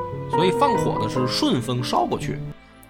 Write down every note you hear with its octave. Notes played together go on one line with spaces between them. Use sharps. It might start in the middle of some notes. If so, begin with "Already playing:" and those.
Already playing: F3 B4 B5
C#3
B3 A#4 A#5
B3
A#5
D#3 B4 B5
D#3 B4 B5
G#3 C5 C6
D#4
A3
D4
C#4
D3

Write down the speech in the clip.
所以放火呢是顺风烧过去。